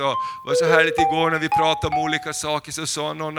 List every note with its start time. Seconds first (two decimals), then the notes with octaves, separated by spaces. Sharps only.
0.14 C6
0.50 B4
0.67 A#4
0.98 G5
1.34 D7
1.52 G#5
1.92 F#5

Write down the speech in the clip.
Och det var så härligt igår när vi pratade om olika saker, så sa någon